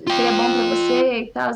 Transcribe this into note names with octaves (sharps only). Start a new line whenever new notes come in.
F4 G5